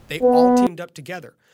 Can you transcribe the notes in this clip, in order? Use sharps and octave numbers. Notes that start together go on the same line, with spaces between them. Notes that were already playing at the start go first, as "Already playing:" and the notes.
B3